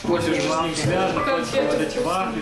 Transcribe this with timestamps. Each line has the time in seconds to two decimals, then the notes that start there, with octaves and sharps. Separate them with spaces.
0.04 D2 F3
0.30 F3 C4
0.59 F7
0.86 C4 E4 G#4 A#4
1.15 D5 C#6 D6 B6
1.57 G#4 A4 B4 C#5 D5 F5